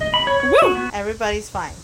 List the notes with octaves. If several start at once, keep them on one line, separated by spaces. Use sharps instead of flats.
D#5
B5
C#5
C#5
F#4
B3